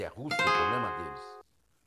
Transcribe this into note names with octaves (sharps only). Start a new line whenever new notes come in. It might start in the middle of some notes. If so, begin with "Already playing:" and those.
F5
C5
G#4
F#4